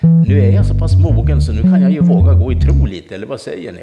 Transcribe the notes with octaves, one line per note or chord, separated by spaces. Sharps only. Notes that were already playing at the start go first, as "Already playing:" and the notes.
E3
G2
G1
F#2
A1
D2
D#1
F#3
F3
F2
E1
C#2